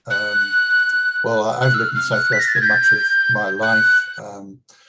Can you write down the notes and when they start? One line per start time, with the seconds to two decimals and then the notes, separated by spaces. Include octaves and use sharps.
0.10 F#6
1.61 F#6
1.74 E6
1.78 F6
1.95 F6
2.12 F#6
2.32 B6
2.39 A#6
2.48 A6
2.55 G#6
2.62 G6
3.62 F#6